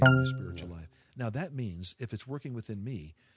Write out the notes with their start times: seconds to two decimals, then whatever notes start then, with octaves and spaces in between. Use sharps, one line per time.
0.02 C3 F6